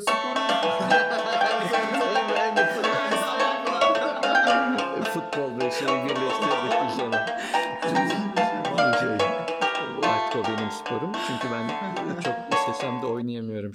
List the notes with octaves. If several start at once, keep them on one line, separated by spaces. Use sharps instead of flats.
A3 C#5 E5
A3
D5 F5
E3
E3 E5 G5
A3
F5
G5
A3 D5 F5
A3 E5 G5
F5 A5
A3
G5 A#5
E3
F5 A5
E3 E5 G5
A3 C#5 E5
A3 A#4 D5
C#3 A4 C#5
F3
C#5 E5
A3
C#3 F5
G5
C#3 D5 F5
F3
A3
A3
E3
E3 C#5 E5
A#4 D5
A3
A4 C#5
A3 C#5
G4 A#4
E3 F4 A4
G3
E5 G5
A#3
E3 G5 A#5
E3
G5 A#5
G3
E3 F5 A5
G3
D5 F5
A#3
E3 C#5 E5
E3
G4 A#4
G3
A3 F4 A4
A3
G4 A#4
D3
D3
A3
A3
D3
G3
A#3
D3 A4 C#5
D3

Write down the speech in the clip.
sporu hem, hem de fut- hem de ayakla. futbol ve şeyi birleştirdik bir sonra. Çok iyiymiş ya. Bayağı şey, bu artık o benim sporum. Çünkü ben e, çok istesem de oynayamıyorum